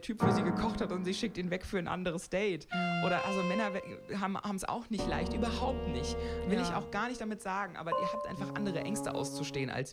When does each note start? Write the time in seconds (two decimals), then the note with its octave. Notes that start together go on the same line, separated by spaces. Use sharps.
0.20 B1 G#2 F#3 A#3 D6
2.72 F5
3.17 C5
4.98 D1 E2 A#3 F#4 B4
7.92 C5 D5 C6
8.35 C#3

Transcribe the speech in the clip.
Typ für sie gekocht hat und sie schickt ihn weg für ein anderes Date. Mhm. Oder also Männer haben es auch nicht leicht, überhaupt nicht. Will ja. ich auch gar nicht damit sagen, aber ihr habt einfach andere Ängste auszustehen als